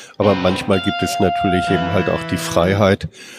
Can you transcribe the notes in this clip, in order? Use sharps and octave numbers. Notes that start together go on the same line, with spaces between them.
C4 B4
F5
E3 E4